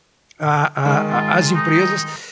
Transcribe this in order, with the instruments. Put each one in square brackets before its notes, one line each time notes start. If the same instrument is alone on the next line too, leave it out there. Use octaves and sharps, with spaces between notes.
[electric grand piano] D#3 G#3
[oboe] F4
D#4